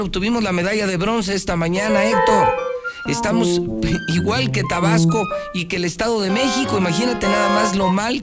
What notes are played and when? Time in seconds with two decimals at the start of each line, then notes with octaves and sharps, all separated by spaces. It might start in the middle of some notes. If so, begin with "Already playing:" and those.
1.76 B4
1.89 C#5
2.12 A4 A#4 C5 A5 B5 A#6
2.38 C5 G#5 D7 D#7
2.58 B4 D6
2.84 F6
3.06 A#3
3.29 F3
3.66 A2
3.92 G6
4.16 F#2
4.34 C3
4.64 C6
4.81 E3
5.09 D#6
5.31 D5
6.29 C4 G4 F#5 G5
6.63 G#2 C#4 F#4 C#6
6.81 G#3 F4
7.23 F4 C5 C#5 F5 G#5 C6
7.80 C5 A#5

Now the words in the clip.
obtuvimos la medalla de bronce esta mañana, Héctor. Estamos igual que Tabasco y que el Estado de México. Imagínate nada más lo mal